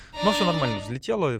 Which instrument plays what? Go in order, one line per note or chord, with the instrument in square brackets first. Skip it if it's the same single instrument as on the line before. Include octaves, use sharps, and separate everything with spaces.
[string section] D4 D#4 [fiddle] D5 A#5